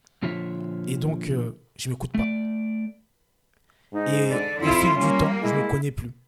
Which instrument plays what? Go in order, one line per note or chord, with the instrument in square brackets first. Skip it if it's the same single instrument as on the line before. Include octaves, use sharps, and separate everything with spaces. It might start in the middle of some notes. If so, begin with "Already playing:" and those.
[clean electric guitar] A#2 D3 F3 F4 C#5 E5
A3 D5
[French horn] G#2 [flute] D#4
[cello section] D3 [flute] D5
[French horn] F2 [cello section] E4 F4 [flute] C6
[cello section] G3 A#3 [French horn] C#4
[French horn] G#3 [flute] E4